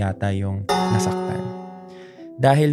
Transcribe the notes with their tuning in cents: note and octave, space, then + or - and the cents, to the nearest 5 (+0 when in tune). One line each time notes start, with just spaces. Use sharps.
F#3 -5 G#4 +0 A5 +45